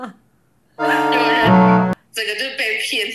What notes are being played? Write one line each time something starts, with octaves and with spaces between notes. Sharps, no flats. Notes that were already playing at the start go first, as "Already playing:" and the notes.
D3 D#4 F5
B2 F#3 A3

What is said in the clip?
就完全整个就被骗。